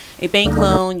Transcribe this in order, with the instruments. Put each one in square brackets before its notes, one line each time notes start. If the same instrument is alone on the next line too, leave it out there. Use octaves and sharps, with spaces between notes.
[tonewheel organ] D2 D3 G3 A#3 D#4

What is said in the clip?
a bank loan.